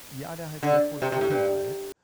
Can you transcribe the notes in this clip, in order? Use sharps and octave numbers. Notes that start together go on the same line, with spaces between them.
D3
C3
C3
A2
G2